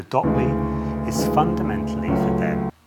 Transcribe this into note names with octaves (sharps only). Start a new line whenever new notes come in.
D2 C#3 E3 G#3
D2 C#3 E3 G#3
C#2 C#3 F#3 A3 C#4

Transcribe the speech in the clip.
adopt me is fundamentally for them